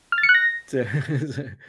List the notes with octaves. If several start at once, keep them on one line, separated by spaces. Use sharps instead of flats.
F6
A6
C#7
F#6
A#6